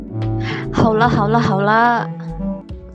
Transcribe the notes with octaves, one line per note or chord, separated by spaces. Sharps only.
A2
D3
C3
G3
E3
D3
E3
E3
E3
G3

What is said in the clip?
好了，好了，好了。